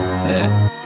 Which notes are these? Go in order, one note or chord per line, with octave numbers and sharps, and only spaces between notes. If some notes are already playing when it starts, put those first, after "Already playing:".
Already playing: F#2
G#2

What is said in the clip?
ええ